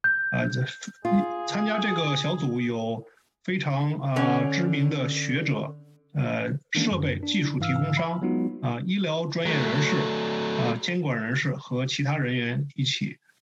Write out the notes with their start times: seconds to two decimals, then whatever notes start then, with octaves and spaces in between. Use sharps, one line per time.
0.04 G6
1.05 F4 G#4
4.16 D3 C#4
6.75 D#3 E3 G#3 A#3 C#4 D4
6.91 F#2
7.23 D4
7.60 G#2 E3 F5 E6 F6
7.97 E5 B5
8.21 F#3 G#3 B3 D#4 F4 F#4
9.45 F#3 A3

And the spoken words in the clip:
啊，这参加这个小组有非常啊知名的学者、呃设备技术提供商啊医疗专业人士啊监管人士和其他人员一起